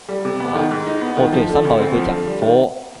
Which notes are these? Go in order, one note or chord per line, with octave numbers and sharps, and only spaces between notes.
G3
C3
B3
D#3
G#2
D#4
B3
D#3
F3
D3
D2
C4
F3
D3
G3
D#3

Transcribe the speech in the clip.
啊。或对三宝也可以讲佛